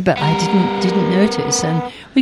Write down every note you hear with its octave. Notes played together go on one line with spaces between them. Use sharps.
G3 B3 A#4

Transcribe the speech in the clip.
but I didn't didn't notice. And we